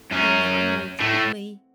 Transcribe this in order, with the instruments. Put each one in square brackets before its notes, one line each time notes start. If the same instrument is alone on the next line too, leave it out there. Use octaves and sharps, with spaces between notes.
[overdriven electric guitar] F#2 C#4
A2 A3